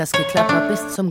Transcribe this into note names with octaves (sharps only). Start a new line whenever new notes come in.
C#5
A3
D4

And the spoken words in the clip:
das Geklapper bis zum